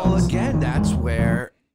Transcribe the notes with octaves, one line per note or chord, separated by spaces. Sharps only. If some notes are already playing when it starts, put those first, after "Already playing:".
C2 B2 F3 F#3
A1 A#2
F#1 D#3
G#1 E2 D3 G#3
D#2
D2 A#2 F3